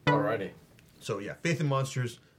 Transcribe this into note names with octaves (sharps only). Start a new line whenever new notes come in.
D3 B4